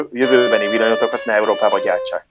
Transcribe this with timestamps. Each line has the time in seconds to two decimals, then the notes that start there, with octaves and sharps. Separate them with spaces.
0.22 D5
1.13 C#5
1.43 D5
1.73 C5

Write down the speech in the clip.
jövőbeni villanyautókat ne Európába gyártsák.